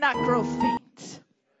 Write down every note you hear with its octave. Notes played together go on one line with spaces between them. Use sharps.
E2 D#3 A#3 B5
A#5